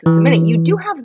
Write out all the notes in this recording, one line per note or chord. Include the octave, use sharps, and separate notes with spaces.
E3